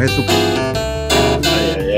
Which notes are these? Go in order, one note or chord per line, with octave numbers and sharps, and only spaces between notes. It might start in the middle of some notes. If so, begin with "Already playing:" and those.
G4
E3 F3 B3 G#4 C5
C3
A3
B1 C#3 E3 G4 C#5 F5
E3 F4 B4 C5